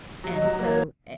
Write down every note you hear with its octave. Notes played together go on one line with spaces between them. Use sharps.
F#3 D#5
F#3
A#3 C#5